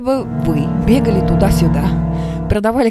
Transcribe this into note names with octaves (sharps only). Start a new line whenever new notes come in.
B1 G2 D3 E3 A#3